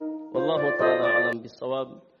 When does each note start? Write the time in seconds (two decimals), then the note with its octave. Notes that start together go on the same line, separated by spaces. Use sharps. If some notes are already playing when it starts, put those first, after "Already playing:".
Already playing: D#4 A#4
0.35 F4 C5
0.57 D5
0.79 F4 A4 C5 D#5
1.03 D5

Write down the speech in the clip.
wallahu taala alam bisawab.